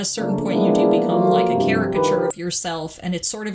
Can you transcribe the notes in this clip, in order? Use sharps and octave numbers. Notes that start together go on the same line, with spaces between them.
C#3 F3 A3 A#3 D4
F3 G#3 A#3 B3 D4 E4
F3 F#3 A3 A#3 F4
G2 C3 F3
C3 D#3 G4 A#4 B4